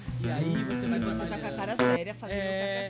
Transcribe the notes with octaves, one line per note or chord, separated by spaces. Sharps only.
B2
A#2
E3
C3
B2
A#2
A2
B2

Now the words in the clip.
E aí você vai e você tá trabalhando. com a cara séria fazendo É.